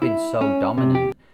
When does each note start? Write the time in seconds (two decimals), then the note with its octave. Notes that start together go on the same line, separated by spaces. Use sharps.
0.02 E4
0.41 C#4
0.78 C3
0.95 G4